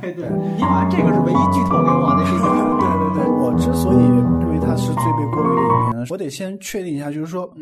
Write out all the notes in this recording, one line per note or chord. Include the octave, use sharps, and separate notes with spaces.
E3 G3
F#2 A#5 C6
C#3 E3 G#3 B3
F#2 B5 C#6
C#3 E3 G#3 B3 D6
C6 D6
F#2 C6 D6
D#3 G#3 B3 C6 D6
C6
F#2 B5 C#6
D#3 G#3 B3
E2
B2 G3 B3
E2
B2 G3 B3
A#2 A#5 C6
F3 A#3 C6
C#6
A#5 C6
A#2 B5 C#6